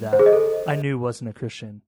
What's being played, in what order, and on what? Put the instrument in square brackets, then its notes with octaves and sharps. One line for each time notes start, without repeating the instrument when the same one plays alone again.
[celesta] C5
G#4
D#5
A4